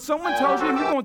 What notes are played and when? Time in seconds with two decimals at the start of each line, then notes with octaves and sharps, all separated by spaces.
0.24 A#2 G5 G#5
0.42 F#3 G3 G4
0.59 F#3 C4 F#4 A4
0.75 F#2 B2 G4 D6 E6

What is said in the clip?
someone tells you and you're going